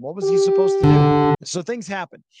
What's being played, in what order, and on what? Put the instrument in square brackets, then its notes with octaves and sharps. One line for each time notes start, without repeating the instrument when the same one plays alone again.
[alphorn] G4
[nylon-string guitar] D3